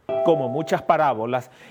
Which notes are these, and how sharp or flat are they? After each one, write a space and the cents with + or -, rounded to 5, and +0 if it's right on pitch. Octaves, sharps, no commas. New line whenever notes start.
G4 +0 E5 +0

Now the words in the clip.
Como muchas parábolas,